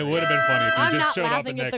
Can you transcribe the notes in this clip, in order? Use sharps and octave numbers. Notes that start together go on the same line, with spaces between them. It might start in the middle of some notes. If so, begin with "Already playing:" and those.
E5 G6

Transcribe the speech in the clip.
It would have been funny if he I'm just showed up in laughing at that